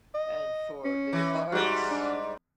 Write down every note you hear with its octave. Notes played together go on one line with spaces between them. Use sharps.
D#5
C#4
E3
G#2 G3 F#4
D4